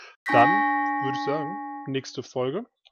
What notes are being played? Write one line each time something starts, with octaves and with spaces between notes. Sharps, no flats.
D4 G#5 C#6 G6 A#6 B6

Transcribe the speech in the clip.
Dann würde ich sagen, nächste Folge.